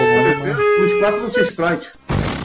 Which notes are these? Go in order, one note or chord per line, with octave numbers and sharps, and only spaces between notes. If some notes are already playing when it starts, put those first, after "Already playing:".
Already playing: A4
G#4
B4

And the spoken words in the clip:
por coluna. mas- exemplo, Plus 4 não tinha sprite.